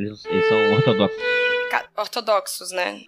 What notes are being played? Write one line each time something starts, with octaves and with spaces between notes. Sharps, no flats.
A4
B4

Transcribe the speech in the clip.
Eles, eles são ortodoxos. Ortodoxos, né?